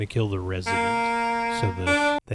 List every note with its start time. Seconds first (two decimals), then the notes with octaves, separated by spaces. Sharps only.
0.67 A#3
1.86 D4